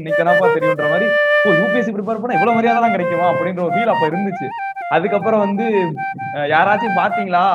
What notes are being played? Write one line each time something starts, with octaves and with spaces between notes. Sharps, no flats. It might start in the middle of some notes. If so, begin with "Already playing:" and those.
D5
D5
A#4
C5
D5
G5
F5
G5
F5
C5
F5
A#5
G5
F5
G5
A#5
G5
G5
F5
F5
G5
A#5
G5
A#5
G5
G5
G5
A#5
G5
F5